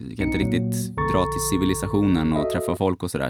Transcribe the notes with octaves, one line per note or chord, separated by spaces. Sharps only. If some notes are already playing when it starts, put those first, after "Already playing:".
B1 C4 D#4 C#7
A#2 F#3 A#3
A#1 D3 A4 A#5 C#6 A6
F#4 A4 D#5 E5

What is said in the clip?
kan inte riktigt dra till civilisationen och träffa folk och sådär.